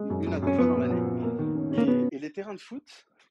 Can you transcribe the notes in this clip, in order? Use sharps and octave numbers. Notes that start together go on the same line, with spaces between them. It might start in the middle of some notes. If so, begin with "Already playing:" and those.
Already playing: G#3
F#2
F#2
F#2 C#4
F3 B3
A#2
F3
F3
A#3
D#3
C#4
C#4
A#3
B2 B3